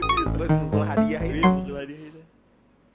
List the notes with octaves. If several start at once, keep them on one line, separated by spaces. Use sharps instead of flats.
A1 D#6
C#6
D#6
A1
D#3
G#2
A3
A1
F#3 C6